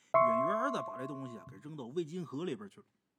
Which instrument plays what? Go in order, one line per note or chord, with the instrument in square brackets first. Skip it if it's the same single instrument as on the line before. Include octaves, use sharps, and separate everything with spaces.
[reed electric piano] E5 C6 C#6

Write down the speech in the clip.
远远的把这东西啊给扔到魏金河里边去了。